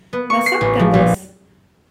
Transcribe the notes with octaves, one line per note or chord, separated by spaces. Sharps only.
B3
C#6
C7
A1
F3
A#1